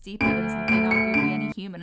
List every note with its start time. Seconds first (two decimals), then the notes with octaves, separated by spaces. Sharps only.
0.21 D2 D7
0.68 A3 D7
0.91 C#7
1.14 D3 D7